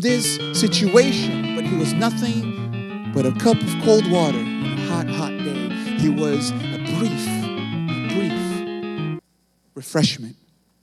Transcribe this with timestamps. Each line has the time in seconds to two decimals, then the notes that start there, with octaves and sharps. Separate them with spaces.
0.09 D3 A#4
0.24 D3 A4
0.40 D3 A#4
0.55 F3 A#4
0.71 F3 B4
0.87 F3 C#5
1.02 A3 G4
1.17 C#3
1.23 E4
1.33 A3
1.44 E4
1.49 A3
1.65 C#3 F4
1.80 A3
1.85 E4
1.96 C#3
2.11 A3
2.27 A#2
2.43 G3
2.58 A#2
2.73 G3
2.90 G#3
3.05 A2
3.20 G#3
3.36 G#3
3.52 A3 D#4
3.67 E3 C#4
3.82 A3 D4
3.98 A3 C#4
4.14 F3 C#4
4.30 A3
4.46 A3
4.61 C#3 D#4
4.77 G3 D4
4.92 B2
5.08 G3
5.23 G3
5.38 F#3 D#4
5.54 A3 D4
5.70 A3 C#4
5.86 A3 B3
6.01 F#3
6.18 A3
6.32 A#2 B3
6.48 A#2
6.60 D4
6.63 C#3 D#4
6.79 C#3
6.85 E4
6.95 A3
7.05 F4
7.11 A3
7.26 A2 F#4
7.42 G3 F4
7.57 A2 C#4
7.72 E3
7.88 B2 D#4
8.04 A3 E4
8.20 A3
8.30 F4
8.36 F#3
8.51 G#3
8.67 G#3
8.83 G#3
8.98 D#3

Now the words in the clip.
this situation. But he was nothing but a cup of cold water in a hot, hot day. He was a brief, a brief refreshment,